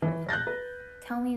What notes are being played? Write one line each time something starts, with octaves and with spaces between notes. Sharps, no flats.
E3
F#6 G6 A6 A#6
B4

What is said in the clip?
girlfriend. tell me